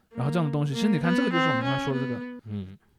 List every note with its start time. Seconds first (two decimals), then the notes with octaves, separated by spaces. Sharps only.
0.13 A#3
0.73 A#3
1.02 B3
1.32 C4
1.63 C#4
1.92 B3